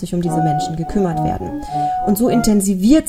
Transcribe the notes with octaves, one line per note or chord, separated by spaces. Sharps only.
F2 D#3 F#3 A#3 D#4 F#5
F#2 D3 F3
F2 D3 G#3 F#5
D#3 A#3 D#4 F#5
B2 F#3 D4 G#5
D3 G#3 D4 F#5
G#2 F3 B3
D#3 A#3 D4 F5